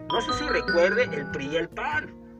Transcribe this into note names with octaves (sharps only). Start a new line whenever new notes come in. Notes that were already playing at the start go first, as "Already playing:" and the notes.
Already playing: D#4
B5
B3 D#6
E6
G3 F#6
E3
A4